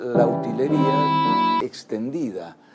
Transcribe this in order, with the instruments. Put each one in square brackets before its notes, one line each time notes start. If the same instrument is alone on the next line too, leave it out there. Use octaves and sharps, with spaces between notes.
[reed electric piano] C#3 E3 G3
[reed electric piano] D#3 G3 C4 [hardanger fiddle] E4
[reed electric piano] F#3 A#3 D4